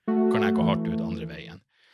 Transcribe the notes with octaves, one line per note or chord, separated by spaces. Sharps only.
A3 F#4
A3
E3